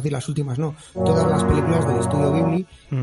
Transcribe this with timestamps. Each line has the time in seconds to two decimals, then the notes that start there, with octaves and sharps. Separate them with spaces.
0.95 F#2 A#2 F#3